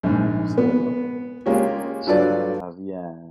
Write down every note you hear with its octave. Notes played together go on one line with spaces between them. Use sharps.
A#1 G#2
B3
G#3 A#3 C#4 F4 G4
G2 F#3 F4 A4 B4 D5